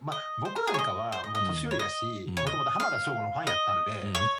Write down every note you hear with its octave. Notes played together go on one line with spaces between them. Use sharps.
D#5
C5
A#4
G#4
C#5
D#5
C5
D#5
D#5
C#5
D#5
C#5
D#5
F5
D#5
C#5